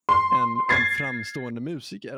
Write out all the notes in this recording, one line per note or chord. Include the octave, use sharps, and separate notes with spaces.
C6
G#6 A6 C7